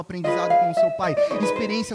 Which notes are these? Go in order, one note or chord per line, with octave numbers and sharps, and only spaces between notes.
F4 G#4 B4 D#5
F5
E5
D#5
D5
D#4 G#4 B4 C#5
B4
C5
B4